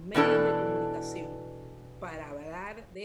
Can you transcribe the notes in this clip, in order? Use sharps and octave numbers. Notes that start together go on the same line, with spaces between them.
B2 E3 D4 A4